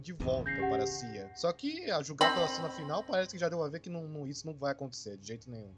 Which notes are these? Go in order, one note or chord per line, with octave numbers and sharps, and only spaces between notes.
D1 G#1 E2
C#3 G6 A#6 C7
G4 F#5
C4 B5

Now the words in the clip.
de volta para a CIA. Só que, a julgar pela cena final, parece que já deu a ver que não, não, isso não vai acontecer de jeito nenhum.